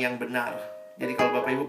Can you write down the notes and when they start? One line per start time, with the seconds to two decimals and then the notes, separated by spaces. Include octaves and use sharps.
0.47 C5 D#5
1.01 A#4 B4 D5
1.19 G#4
1.42 B4 E5 A5